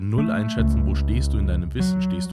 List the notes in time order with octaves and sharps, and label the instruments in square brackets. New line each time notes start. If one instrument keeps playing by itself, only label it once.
[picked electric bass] A3
C#2
F#3